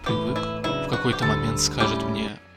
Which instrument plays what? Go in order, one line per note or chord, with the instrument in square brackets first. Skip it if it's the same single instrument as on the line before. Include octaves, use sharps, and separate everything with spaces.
[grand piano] A2 E3 B3 [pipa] G4
[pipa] E4
[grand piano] C#3 F#3 B3 D4 [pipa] E4
[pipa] F#4
G4
[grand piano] D2 D3 G3 [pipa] A4
[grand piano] A2 G3 C#4 E4 [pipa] G4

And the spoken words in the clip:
привык, в какой-то момент скажет мне